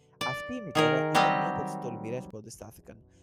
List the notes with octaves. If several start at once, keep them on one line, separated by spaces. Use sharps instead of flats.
D5
D#3 G#4 A#4
F#3 G3 C4 G4 D#5